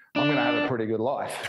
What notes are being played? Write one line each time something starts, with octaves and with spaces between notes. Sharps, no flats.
D4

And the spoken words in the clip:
I'm going to have a pretty good life.